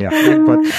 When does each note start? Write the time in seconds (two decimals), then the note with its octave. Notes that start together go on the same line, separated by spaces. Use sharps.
0.11 D#4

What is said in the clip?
Ja, irgendwas